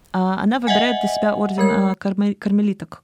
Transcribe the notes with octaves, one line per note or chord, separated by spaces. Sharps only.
D#5 E5 F#5 G#5
G#3 A#4 G#6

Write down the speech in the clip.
А, она выбирает для себя орден а, кармелиток.